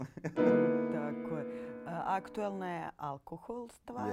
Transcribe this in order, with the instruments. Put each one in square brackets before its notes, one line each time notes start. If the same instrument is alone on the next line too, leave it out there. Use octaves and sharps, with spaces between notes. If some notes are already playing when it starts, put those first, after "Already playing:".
[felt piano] D3 A#3 B3 D#4 E4 B4